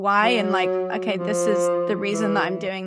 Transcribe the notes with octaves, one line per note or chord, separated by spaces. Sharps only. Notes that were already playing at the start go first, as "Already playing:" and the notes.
F#3
F3
E3